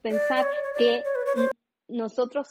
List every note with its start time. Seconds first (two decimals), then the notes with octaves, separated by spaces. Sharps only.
0.11 D5
0.36 D5
0.43 C#5
0.53 D5
0.64 C#5
0.74 D5
1.05 C#5
1.15 B4
1.26 C#5
1.36 C5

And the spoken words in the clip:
pensar que nosotros